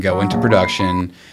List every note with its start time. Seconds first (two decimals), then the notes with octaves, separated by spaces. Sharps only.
0.10 F#3
0.31 A#1
0.50 B5
0.63 C7
0.79 B5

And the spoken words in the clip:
go into production,